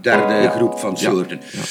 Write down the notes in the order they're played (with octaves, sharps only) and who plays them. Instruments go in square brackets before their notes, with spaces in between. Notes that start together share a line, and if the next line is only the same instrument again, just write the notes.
[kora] G#3 B3 C#4 F5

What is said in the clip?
derde Ja. groep van soorten.